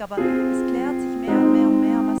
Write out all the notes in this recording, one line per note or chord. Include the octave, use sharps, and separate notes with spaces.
C4 F4 G#4
G#3 C4 D#4